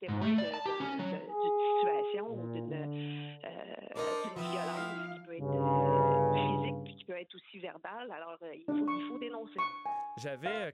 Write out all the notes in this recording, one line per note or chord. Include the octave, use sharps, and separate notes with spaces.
G#2
A3
D5
A5
G4
C#4
F#3
G#4
A#2
D3
D4 A4 A#4 C5 D5 D#5
F3 B3 C4 F4 E5
E4 F5
G1 G2 C#3
D4
C#6
C#6
G#5
F5